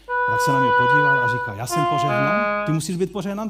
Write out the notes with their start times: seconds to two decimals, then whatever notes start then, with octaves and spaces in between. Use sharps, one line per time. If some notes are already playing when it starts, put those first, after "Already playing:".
0.09 B4
1.71 F4
2.09 G#3